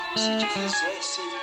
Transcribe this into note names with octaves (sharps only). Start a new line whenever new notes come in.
A3
G#4
G3
G#5